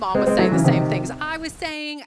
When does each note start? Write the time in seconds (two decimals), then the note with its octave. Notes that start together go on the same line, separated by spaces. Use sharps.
0.15 G#3 C4
0.27 G#3 C4
0.39 F#3 A3
0.52 C#3 E3
0.64 C3 D#3